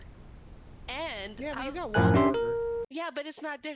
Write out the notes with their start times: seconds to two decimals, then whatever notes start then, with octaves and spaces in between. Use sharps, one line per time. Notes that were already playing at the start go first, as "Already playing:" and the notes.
1.94 F#2 A2 F3 A#4 G#5 F#6
2.14 C#4 D4 G4 E5 C6
2.34 A#4